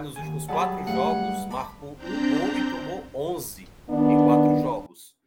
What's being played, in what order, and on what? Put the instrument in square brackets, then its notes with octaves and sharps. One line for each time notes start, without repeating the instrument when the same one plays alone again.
[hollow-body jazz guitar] D#2 G#5
[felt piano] F#3 G3 G#4 [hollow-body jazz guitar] F#5 B5 [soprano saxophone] A5
[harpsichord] G2 [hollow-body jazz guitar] A3 [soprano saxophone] F#5
[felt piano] A5 D6 [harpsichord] B5
[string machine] C4 D4 A#5 G6
[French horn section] D#3 B3 D4